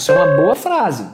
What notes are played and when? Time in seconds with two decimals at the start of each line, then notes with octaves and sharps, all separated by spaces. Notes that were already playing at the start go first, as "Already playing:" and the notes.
0.09 C5
0.16 C#5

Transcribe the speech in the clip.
Isso é uma boa frase.